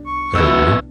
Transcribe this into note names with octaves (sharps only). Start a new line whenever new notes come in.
C#6
F2 B2 E4 E6